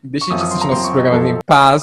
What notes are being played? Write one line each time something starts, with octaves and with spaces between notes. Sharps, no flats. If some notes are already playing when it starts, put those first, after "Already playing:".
C#6
F#2 F3 C4 D#6
D#6
C6
A#5
F#2 F3 C4 C6
C#6
D#5
F#2 F3 C4 A4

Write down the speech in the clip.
Deixa a gente assistir nossos programas em paz.